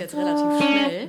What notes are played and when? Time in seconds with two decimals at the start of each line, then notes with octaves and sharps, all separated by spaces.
0.14 D4
0.61 C#4